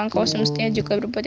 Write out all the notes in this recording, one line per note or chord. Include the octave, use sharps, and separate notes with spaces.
F3
D#3
D3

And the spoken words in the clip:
engkau semestinya juga berbuat